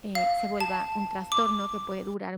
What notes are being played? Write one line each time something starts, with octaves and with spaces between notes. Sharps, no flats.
F5
A5
D6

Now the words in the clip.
eh, se vuelva un trastorno que puede durar